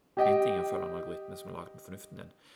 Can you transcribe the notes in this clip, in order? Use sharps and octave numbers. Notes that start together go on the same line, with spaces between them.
G4 D#5 G5